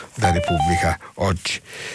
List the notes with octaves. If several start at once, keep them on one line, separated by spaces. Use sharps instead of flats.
G5
D5
F5
G5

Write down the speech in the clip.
da Repubblica oggi.